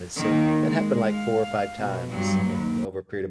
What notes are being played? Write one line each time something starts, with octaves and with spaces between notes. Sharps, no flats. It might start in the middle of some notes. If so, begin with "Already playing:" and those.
D#3 A#3
G#3
F5
B2
G2 F#3
D#2